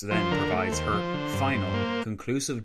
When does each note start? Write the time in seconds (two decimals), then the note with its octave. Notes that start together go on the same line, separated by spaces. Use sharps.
0.11 F3 C5
0.31 D3 A#4
0.52 A3
0.72 D#2 C5
0.93 F3
1.13 D3
1.33 G2
1.54 G2
1.74 A#3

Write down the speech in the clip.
then provides her final, conclusive